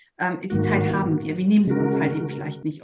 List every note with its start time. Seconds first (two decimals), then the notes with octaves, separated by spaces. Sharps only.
0.50 G#2 D#3 A#3 F#4
1.67 C#3 G#3 F#4 A#4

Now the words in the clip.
ähm, die Zeit haben wir. Wir nehmen sie uns halt eben vielleicht nicht.